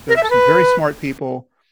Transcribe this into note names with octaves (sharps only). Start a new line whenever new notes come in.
A#4
E5
A4
B4